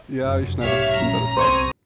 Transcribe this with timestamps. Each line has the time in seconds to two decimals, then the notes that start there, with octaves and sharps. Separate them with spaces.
0.21 F1 F#2
0.61 B1 G#2 G4 C#5 E5 F5 F6
0.92 A#1 F#2 C#4 A#5
1.37 C2 C4 C5 C#6 D#6 G#6